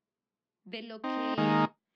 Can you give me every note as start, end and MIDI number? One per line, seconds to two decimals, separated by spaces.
1.04 1.34 60
1.04 1.34 63
1.38 1.65 51
1.38 1.65 56
1.38 1.65 58
1.38 1.65 63